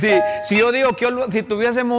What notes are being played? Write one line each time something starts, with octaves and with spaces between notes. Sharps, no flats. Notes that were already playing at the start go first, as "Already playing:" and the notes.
D#5 G#5
E7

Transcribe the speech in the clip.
si- si yo digo que Olban- si tuviésemos